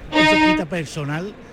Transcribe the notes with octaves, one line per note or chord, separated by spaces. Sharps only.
D#4